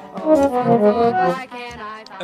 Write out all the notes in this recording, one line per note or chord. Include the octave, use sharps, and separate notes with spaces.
D#4
F2 C#4
B3
C#3 F3 A#3
G#3
F2 A#3
F#4
F3